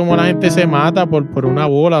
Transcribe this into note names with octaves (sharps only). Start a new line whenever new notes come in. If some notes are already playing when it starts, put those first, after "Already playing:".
C#3 G#3 D#4
E3 E4
F#3 F#4